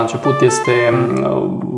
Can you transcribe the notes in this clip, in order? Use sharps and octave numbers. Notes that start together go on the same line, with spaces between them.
D5
A4
C6
C3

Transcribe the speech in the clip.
început este uh,